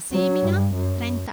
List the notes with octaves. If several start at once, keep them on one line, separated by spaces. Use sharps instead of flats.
F#3
G2
F#2